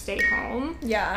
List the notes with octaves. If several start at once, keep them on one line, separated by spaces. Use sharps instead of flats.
A#6 C#7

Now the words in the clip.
stay home. yeah.